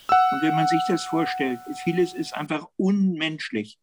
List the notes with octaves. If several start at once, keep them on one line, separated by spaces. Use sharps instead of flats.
F#5 E6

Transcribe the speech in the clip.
und wenn man sich das vorstellt, vieles ist einfach unmenschlich.